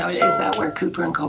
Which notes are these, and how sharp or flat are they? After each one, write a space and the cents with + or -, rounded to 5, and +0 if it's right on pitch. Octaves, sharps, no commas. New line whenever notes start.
F5 -45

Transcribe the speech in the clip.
Now, is that where Cooper and Co.